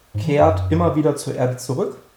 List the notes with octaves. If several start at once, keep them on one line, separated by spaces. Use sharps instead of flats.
G#2
E3
F#3
F#2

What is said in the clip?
kehrt immer wieder zur Erde zurück.